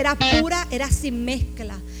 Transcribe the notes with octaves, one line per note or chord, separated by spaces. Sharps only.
C4
A#3